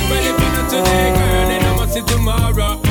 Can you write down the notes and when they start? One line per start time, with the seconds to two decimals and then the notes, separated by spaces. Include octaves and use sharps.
0.20 E4
0.74 F#3
1.29 F#3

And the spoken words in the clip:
Well, if not today, girl, then I must see tomorrow.